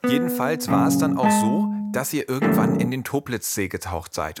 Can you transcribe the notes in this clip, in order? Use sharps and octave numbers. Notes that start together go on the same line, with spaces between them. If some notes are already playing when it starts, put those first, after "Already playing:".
B3
F#2 A#2 C#3
G#3 A5
F#2 A#2 D#3 G3 A3 A#3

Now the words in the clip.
Jedenfalls war es dann auch so, dass ihr irgendwann in den Toplitzsee getaucht seid.